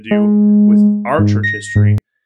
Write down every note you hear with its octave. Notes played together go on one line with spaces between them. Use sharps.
G#3
G#2
A#6
G#2